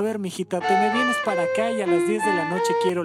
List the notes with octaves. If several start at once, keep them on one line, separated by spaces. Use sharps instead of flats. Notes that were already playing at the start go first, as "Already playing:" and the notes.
A4 F#5
D5
C5
F4
D4 A5
A#4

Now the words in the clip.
ver, mijita, te me vienes para acá y a las 10 de la noche quiero